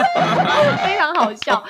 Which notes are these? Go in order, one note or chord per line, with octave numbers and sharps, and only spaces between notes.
F5
E3 F3 G#3 C4
F4 G4 A4 D#5 A5
C3 F#3 G#3 C4 C#4
F5 G5